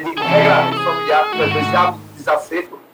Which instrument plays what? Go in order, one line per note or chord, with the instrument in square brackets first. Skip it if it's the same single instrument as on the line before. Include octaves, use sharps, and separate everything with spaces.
[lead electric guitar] G#4
[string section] C3 E3 G#3 C#4 E4 [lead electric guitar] A4
[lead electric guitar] A4
G#4
[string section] G#2 D#3 A3 [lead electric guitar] F#4
[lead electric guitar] E4
F#4